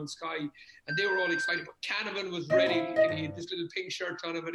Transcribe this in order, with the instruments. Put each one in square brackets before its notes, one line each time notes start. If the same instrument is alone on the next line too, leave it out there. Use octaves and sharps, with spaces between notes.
[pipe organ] G6
[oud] C4 C#4 D#5
E4 F5
D#5
G2